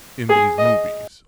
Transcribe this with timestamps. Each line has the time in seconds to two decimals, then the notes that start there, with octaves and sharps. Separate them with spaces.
0.29 G#4
0.58 D#5